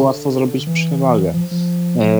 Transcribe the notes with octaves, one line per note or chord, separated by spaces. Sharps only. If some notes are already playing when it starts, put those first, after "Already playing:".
Already playing: D3
E3
F3
F3
F3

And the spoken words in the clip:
łatwo zrobić przewagę. Y,